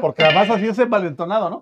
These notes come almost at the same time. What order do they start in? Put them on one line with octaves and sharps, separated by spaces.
F5 D#5 D5